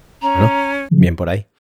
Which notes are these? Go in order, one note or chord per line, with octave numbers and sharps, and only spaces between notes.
C#4 A#5